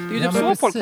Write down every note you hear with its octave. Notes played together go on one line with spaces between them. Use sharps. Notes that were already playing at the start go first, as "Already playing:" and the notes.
Already playing: F3
A#3